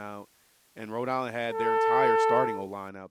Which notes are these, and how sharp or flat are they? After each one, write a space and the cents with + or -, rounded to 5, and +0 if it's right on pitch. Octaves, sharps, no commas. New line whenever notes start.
A4 +20